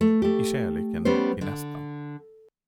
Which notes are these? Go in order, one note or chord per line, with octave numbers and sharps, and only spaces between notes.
A3
A3 G4
G3 B3 C#4 C5
D3